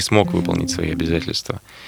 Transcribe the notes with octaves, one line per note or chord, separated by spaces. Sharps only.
F3
C4
F#2
F#2
C4
C3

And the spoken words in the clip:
смог выполнить свои обязательства.